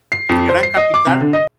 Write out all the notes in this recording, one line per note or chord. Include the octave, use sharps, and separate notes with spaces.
C7
F2
C5
C7
D#5
D6
C3
D3
D#5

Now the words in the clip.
porque el gran capital